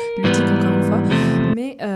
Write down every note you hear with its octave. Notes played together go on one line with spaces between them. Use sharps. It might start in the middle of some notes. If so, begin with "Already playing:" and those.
Already playing: A#4
G#2 E3 G3 B3
E2 C3 F3 A3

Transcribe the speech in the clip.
ludique encore une fois. Mais